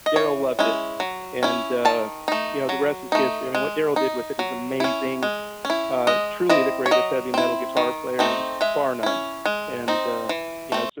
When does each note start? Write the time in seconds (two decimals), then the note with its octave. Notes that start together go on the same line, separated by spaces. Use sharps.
0.06 D#5
0.16 E3 C#5
0.59 G#3 C#4 E4
1.00 F#3
1.43 C#4 E4
1.85 D#3 A5
2.28 A3 D#4
2.69 F#3
3.12 A3 D#4
3.55 G#3
3.96 D#4
4.39 F#3
4.80 C#4 E4
5.23 G#3
5.65 C#4
5.70 E4
6.07 G#3 D#5
6.49 C4 E4 D#5
6.86 C#5
6.91 F#3 D#5
7.34 C4 E4
7.77 D#3
8.19 A3 C4 D#4
8.61 G#3 E5
9.03 C#4 E4
9.46 G#3
9.88 C4 D#4
10.29 E3
10.72 A3 C4